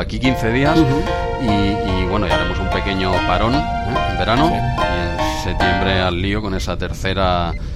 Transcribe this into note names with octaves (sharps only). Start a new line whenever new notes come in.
F3 A#4
A#3 F4
F3
A#3 F4
A3 C5
D#4 A#4 D#5 F5
A3
D#4 A#4 D#5
A#3 G5
F4 C5 D#5
A#3 A5
F4 C5 D#5
D#3
A#3 D4 G4 D6